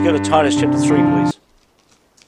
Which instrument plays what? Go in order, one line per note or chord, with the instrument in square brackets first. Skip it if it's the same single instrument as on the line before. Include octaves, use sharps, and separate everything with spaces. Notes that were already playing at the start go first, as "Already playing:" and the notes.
Already playing: [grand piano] G2 [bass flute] D4
[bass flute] D4
[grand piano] C3
D3
F3
F3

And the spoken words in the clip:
Go to Titus chapter 3, please.